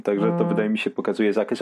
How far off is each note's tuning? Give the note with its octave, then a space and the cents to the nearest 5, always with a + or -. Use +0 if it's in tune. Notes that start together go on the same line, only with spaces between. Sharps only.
F3 -30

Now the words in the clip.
Także to wydaje mi się pokazuje zakres.